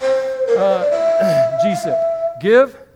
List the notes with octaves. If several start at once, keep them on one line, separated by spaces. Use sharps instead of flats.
C5
A#4
D5
C5
D5
E5
F5
E5